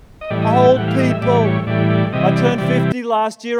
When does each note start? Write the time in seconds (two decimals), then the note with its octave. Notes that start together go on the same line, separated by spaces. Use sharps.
0.21 D#5
0.30 A2 E3 G3 D5
0.42 D#5
0.53 E5
0.65 G5
0.76 A2 E3 G3 F#5
0.88 F5
0.99 D#5
1.10 E5
1.21 A2 E3 G3 D5
1.44 C#5
1.67 A2 E3 G3 D5
1.90 D5
2.13 C3 E3 G3 D#5
2.36 D5
2.58 C3 E3 G3 D5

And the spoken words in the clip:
Old people, I turned 50 last year.